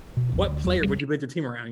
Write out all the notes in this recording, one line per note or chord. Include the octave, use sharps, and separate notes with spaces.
B2
A#1 F2
D2
E2 F#3
E1 F#3 G3